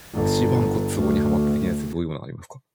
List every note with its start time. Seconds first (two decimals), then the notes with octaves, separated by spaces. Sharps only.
0.13 G1 D3
0.95 D2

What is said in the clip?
一番こう、ツボにはまった的なやつってどういうものがありますか？